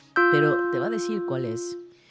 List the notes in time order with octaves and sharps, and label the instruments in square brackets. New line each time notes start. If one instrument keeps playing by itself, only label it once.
[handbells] F4 E6 G6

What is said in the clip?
pero te va a decir cuál es.